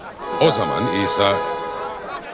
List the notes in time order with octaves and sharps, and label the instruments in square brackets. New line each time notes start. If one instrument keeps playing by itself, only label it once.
[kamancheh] G#4 B4